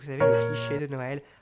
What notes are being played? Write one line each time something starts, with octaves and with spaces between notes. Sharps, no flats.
A#2 A#4 C#5